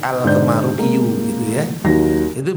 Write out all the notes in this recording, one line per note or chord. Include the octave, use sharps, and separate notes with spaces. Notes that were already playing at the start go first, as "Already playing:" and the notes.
G#2 D3 D5 G6
G#3 A#3
D#2 F#3 D#4 A#6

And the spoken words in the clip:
al kemaru kiu gitu ya? Itu